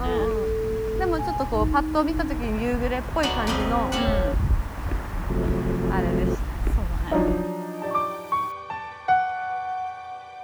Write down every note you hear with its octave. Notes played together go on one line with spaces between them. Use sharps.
A4
G#5
D#4
B3 D4 D#4 F#4 D5 F#5
F2 B2 G3 C4 D#5
C#4 F4 G4 A4 E5 F#5
C3 F3 F#3 A3
F3 F#3 D4 D#4